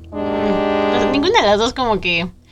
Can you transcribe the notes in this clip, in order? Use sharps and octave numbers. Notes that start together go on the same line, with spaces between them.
G#2 G#3 D4 G4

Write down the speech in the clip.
Mm, no ninguna de las dos como que...